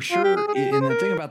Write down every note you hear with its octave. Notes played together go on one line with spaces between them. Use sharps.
F4
G4
G#4
G#4
G4
G#4
C5
A#4